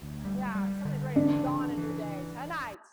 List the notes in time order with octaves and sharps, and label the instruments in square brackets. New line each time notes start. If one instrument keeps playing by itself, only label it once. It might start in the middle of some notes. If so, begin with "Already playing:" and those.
Already playing: [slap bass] D2
G3
G3
D3
[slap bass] E3 [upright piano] D4
[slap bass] C#3
E3